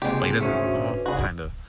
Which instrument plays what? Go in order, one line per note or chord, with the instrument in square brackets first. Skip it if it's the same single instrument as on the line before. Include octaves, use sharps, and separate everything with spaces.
[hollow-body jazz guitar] C#2 C3 [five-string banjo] G#3 G4 [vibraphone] A#3 G#4 F#5
[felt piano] G#1 D2 G#4 [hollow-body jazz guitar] A3 C#4 [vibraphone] F#4 C5 E5
[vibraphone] B4
[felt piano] C#3 B5 [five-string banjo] F#4 G#4 [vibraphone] D5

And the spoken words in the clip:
but he doesn't. Well, kind of.